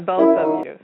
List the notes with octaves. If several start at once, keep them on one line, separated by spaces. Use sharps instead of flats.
F#2 E4
D#3 F#3
D#4